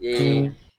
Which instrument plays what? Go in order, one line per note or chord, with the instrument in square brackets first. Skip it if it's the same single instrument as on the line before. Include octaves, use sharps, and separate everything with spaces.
[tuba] C#3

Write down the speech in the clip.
Eh,